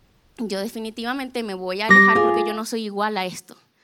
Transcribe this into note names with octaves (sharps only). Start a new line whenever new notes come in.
G3 D6 A#6
F4 G#4